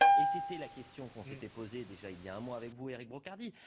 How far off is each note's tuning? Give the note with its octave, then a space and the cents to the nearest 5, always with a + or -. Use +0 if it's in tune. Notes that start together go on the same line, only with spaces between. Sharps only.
G5 +30